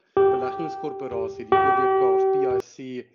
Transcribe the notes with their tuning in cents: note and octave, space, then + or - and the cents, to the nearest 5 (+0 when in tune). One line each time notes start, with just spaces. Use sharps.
G4 -10
G4 -35